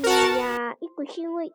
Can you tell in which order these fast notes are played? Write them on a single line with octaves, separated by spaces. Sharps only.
A#4 F#4 A5